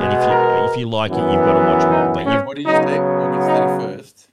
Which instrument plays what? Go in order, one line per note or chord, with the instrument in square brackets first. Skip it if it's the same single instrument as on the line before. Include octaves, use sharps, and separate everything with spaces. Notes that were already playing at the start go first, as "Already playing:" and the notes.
Already playing: [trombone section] B2 G#3 B3
A#4
F#2 E3 B3
D#4
C#4
C#3 F#3 B3 D#4
D#4